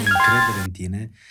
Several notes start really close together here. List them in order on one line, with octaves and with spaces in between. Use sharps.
G#6 F6 G5 C6 A6